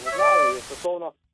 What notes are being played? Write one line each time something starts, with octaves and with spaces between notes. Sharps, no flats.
E5
C#5
D5